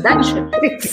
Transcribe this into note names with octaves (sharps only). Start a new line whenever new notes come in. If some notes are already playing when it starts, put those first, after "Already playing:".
D#2 D#3 C4 D#4 D#6
D#5